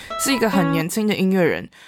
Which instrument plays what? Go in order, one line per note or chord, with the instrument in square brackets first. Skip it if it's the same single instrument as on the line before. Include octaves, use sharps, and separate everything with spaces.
[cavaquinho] E5
B5
[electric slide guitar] C#4 [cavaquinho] C#5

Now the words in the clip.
是一个很年轻的音乐人。